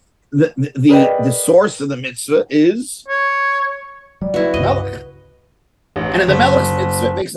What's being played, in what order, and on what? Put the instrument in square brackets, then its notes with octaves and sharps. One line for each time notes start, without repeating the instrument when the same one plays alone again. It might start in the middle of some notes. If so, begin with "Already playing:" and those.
[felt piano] G#4 A#4 B4 D5 D#5 G5
[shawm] C#5
[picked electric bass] F#3 G3 [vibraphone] D5
[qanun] E4 F#4 [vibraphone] B4
[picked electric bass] C#2 G2 C#3 [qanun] D#5
[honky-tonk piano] A1
F#1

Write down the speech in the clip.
the, the, the, source of the mitzvah is the melech. And in the melech's mitzvah, it makes